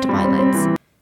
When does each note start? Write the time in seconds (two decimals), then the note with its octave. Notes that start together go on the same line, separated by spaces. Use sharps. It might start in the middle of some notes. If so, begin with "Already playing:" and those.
Already playing: C4
0.09 G3
0.24 C4
0.39 C4
0.54 E3